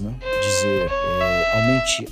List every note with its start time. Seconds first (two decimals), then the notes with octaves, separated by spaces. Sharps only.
0.23 C5
0.89 C#5
1.21 E5